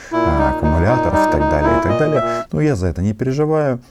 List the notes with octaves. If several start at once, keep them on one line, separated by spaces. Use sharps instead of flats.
A#2 E4
G3
D#4
A#2
D#4
G3
A#2 D#4
G3
D#4
A#2
D#4
A#2
A#2 E4
A#2
D#5
A#2
E5
A#2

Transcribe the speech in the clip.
а, аккумуляторов и так далее, и так далее. Но я за это не переживаю.